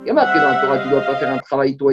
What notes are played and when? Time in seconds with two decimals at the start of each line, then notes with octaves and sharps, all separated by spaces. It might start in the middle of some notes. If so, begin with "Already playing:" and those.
Already playing: G3 C4
0.23 E5 F#5
0.70 D#5 F5